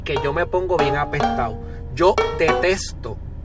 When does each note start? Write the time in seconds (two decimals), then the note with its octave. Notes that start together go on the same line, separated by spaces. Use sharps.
0.16 A#4
0.79 D3 G#4
1.20 A#3 G5
2.18 A4 A#4
2.48 C4 F#4 B4